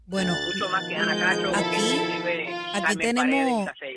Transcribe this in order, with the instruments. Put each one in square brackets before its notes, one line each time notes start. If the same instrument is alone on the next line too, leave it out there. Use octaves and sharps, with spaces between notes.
[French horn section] D2 [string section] F#6 A6
[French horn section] B2 D#3 F3
[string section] G#3 G6
E4 A4
F4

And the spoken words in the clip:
Bueno, Mucho más que Ana Cacho o que Aquí- inclusive aquí Carmen tenemos-